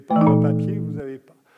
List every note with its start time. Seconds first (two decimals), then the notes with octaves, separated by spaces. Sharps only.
0.11 A3
0.16 E3
0.21 D#4
0.27 A#2